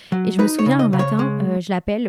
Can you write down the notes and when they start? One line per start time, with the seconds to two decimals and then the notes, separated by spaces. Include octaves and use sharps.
0.12 F#3
0.39 D#4 B4
0.59 C#5
0.66 C#3
0.79 D#5
0.93 C#3
0.99 C#5
1.19 G#3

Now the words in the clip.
et je me souviens un matin, euh, je l'appelle.